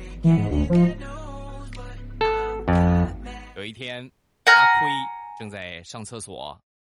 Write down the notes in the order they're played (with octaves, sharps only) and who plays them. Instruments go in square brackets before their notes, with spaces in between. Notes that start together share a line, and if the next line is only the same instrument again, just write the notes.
[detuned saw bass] E3
G#2
D2
F3
[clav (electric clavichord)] A4
F2
[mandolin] F#5 G#5 A#5 F6